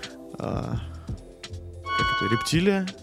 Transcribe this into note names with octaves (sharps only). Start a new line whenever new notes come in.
C#6 F#6